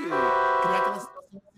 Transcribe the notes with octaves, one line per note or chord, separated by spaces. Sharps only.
F#4 G4 B4 C5 E5